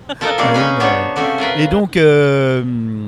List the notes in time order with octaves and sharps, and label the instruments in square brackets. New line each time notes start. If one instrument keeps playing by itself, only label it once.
[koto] F3 A4 A#4 D#5
G3 G#3 A#3 C4 C#4 G#4
C#4 D#4 B4 G#5
B3 D4 D#4 F#4 C5 C#5
C#3 A3 C4 F#4 G4
F4 G#4 A#4 B4